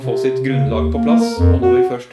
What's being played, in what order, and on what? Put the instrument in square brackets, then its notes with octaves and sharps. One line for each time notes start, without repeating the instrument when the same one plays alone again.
[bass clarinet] C3
C#3
D#2
A#3
A#3
A#4
F2
F#4